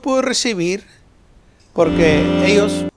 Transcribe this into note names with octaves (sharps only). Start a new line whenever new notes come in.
F2 G3 D4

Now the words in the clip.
pudo recibir porque ellos